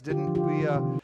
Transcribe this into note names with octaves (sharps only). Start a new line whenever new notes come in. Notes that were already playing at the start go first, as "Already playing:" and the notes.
D3 F4 G4
F3
F4 G4
D3
D#3
C3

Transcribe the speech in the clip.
Didn't we uh,